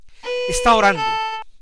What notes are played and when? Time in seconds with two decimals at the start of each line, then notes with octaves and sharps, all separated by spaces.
0.23 B4
0.96 A4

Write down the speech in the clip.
Está orando